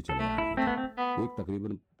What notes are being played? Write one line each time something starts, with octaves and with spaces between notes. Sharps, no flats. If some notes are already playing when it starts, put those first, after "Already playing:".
A4
A3
E4
A3 C4
B3
C4
B3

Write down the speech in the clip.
चले आ रहे थे। एक तकरीबन